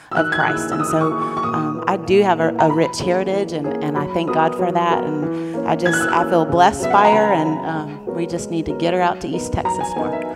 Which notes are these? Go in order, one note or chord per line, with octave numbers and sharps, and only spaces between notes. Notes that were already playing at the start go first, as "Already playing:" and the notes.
E6
D#3 F#6
G#6
F#6
A#3 E4 G#4 E6
E6
D#3 D#6
C#6
A#3 E4 G#4
C#6
C#6
A#2 D#6
A#3 E4 B4
A#2
A#3 E4 B4
A#5
E3 B5
A#3 C#4 G#4
E3
A#3 C#4 G#4
F#3 B5
B3 F#4 A#4 D#6
F#3
B3 F#4 A#4
E3
A#3 C#4
E3 G#6
F#6
E6
F#6
A#3 C#4
C#3
F#3 B3 E5
F#5
G#5
A#5
C#3 B5
F#3 B3
G#3
B3 F#4 A#4 C#5
G#3
B3 F#4 A#4 C#5
F#3
B3 D#4 A#4
F#3 A#5
G#5
B3 D#4 A#4 G#5
E5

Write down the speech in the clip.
of Christ. And so um, I do have a, a rich heritage, and, and I thank God for that. And I just, I feel blessed by her, and um, we just need to get her out to East Texas more.